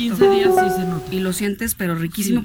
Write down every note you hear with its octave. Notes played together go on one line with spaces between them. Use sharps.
G4
F#4
F#4
F#5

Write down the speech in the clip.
15 días sí se nota. Y lo sientes, pero riquísimo, Sí.